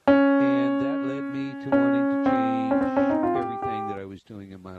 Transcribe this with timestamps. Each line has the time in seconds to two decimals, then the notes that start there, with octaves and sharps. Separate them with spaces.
0.07 C#4
1.72 C#4
2.26 C4
2.71 C#4
2.81 C4
2.97 C#4
3.10 D#4
3.23 F4
3.35 G4
3.62 G4